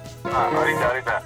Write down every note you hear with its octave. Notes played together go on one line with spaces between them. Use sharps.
F4 C#5 E5
F4 A#4 C5
D#3
F4 C#5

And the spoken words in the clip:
Va, ahorita, ahorita.